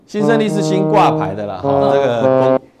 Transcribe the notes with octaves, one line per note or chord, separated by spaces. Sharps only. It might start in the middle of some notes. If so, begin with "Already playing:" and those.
D3
D#3
C#3
C3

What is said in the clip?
新胜利是新挂牌的了哈，这个公